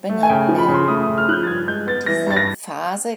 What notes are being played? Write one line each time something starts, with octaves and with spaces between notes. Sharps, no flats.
A3
G#5
C#3 G5
F3
B5
C#3
C6
A3 D#6
D#6
C#3
F6
F3 F#6 G6
A6
G2 G#6
G#3 G6
B3 A6
E3 A#6
G2 A6
A#6